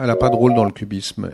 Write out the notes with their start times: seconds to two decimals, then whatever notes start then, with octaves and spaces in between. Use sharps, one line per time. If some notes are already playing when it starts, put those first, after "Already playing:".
0.12 F#4 A#4 C#5 D#5
0.25 F5
0.36 D#5
0.49 F5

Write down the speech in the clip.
Elle n'a pas de rôle dans le cubisme.